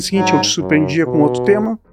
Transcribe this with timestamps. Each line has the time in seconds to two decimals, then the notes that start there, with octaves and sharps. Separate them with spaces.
0.14 G#2 F#3
0.60 F#2
1.04 B2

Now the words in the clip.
seguinte eu te surpreendia com outro tema.